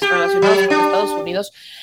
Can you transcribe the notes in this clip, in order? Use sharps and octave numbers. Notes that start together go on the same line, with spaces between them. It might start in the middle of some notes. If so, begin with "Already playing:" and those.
G4
F#3
D4